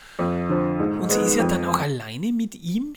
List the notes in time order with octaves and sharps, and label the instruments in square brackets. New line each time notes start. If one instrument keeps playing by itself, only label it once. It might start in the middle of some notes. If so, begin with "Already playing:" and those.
[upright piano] F2
D3 F3
G#2
G#3 B3
F2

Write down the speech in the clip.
Und sie ist ja dann auch alleine mit ihm.